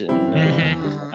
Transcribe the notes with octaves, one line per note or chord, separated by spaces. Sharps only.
E3 G3 C4 E4
A2
E3 G3
E2
D3 G3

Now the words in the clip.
and uh, Mhm. Mhm.